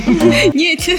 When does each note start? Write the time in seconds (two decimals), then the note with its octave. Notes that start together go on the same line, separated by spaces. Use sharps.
0.20 A#2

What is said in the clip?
Нет,